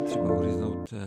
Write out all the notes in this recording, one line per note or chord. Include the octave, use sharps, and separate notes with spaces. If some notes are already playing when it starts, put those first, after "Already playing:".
Already playing: D3 D4 F4
D4 F4
F2
F4 A4